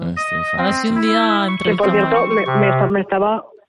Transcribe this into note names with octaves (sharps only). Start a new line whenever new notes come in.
D#5
C4
E4
C#6
C4
C#6
C3